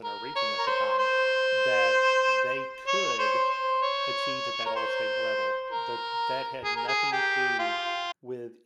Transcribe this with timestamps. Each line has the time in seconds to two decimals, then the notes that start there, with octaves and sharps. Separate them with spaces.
0.04 A#4
0.36 C#5
0.58 A#4
0.67 C5
0.98 C5
2.87 C#5
3.19 C5
3.50 C5
3.82 C#5
4.66 A#4
4.76 C5
5.70 A#4
6.64 G#4
6.76 A#4
6.88 G#4
7.12 G4
7.59 F4